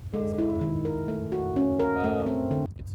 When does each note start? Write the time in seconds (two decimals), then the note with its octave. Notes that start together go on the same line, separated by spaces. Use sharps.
0.14 G#3
0.38 E4
0.61 D#3
0.85 A#4
1.08 A3
1.32 F#4
1.56 C#4
1.79 A#4
2.04 A3
2.26 C4
2.51 D3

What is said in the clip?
It's Boo. Um, it's